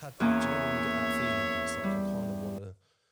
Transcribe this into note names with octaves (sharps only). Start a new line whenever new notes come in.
E2 A#3 C#4 C#5 E5
G3